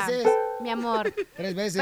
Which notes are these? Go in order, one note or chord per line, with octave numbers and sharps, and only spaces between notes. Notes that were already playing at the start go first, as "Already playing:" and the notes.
A4 B4 C5 G5